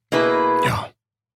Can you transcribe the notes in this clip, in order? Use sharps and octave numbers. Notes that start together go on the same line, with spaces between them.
B2 A#3 E4 G#4 B4